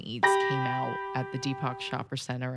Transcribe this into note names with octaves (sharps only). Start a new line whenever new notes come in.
G4 B5 A#6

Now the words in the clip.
Eats came out at the Deepak Chopra Center.